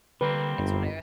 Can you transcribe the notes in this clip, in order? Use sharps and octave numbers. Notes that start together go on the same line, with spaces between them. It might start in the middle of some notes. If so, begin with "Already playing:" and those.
D3 G3 A#3 C4 B4
G1 F#2